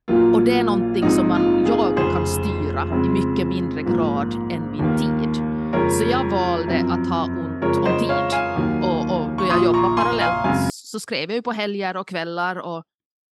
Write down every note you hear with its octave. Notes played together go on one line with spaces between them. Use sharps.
A#1 A#2 F#3 A#3 F4
A#1 G#2 F3 G#3 C4 D#4
F4
F4 G#4
F1 F2 C#3 G#4 C5
F2 C#3 G#3 C4
A#1 G#2 F3 A#3
D#2 D#3 A#3
F2 C#3 G#3 A#4 C#5
F#2 F3 C4
F2 C#3 F3 G#3 A#4 C#5
C5 D#5
C#5 F5
F5 G#5
D#2 D#3 F#3 A#3
C#6
A#1 A#2 F3 C6 D#6
A#5 C#6
G#5 C6
F5 G#5
F#2 C#3 G#3 C4 F5 G#5